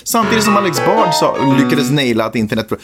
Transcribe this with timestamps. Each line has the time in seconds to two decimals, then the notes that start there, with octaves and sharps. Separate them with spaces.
0.22 F#2 C#3
0.44 A#2 B5 C#6 D#6 A#6 E7
0.75 A4 B4 C#5 G5 G#5
0.97 D#4 D#5 F5 A5 A#5
1.35 C#5 A#5
1.50 B2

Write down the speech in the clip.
Samtidigt som Alex Bard sa, lyckades naila att internet...